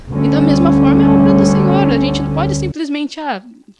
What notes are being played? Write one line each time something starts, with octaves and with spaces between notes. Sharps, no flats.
D2 D3 G3 C#4